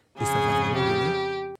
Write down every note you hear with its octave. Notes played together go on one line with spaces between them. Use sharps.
F2 C#3 G#4
G4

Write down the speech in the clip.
Et ça va vraiment donner